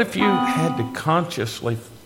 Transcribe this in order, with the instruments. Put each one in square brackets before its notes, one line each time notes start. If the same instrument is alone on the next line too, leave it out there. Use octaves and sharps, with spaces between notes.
[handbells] B3 C4 B5 D#6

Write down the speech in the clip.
if you had to consciously